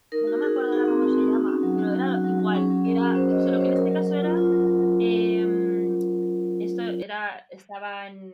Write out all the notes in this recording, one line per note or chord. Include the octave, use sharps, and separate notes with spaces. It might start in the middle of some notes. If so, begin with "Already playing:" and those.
D#4 A#4
F#4
D#4 G#4
D#4
F#4 G#4
C4
C4 F#4
D#4
F#4
C#4
F#3
F#4
F#3
F#4
F#3
F#3
C#4 G#4
F#3
C#4 A#4
F#4
C#4 C5
F#4 D#5
F#3 C#5
C#4 C5
F#3 A#4
F#3
F#3
F4
F4
F#3
F#3
F#3